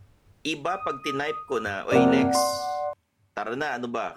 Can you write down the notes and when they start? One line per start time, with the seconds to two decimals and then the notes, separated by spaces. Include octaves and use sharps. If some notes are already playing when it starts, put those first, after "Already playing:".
0.68 D#6
1.92 F2 C3 A#3 D5 F#5
2.35 C6